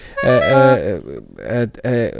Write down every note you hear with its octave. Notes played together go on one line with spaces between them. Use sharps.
C#5
D5
E5
C#4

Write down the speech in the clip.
Und